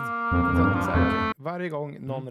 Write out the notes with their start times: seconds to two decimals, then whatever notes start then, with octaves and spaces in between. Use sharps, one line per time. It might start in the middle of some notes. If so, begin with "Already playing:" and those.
Already playing: A#3
0.32 F2
0.53 F2
0.63 G2
0.74 F3
0.85 G3
0.94 F2 A3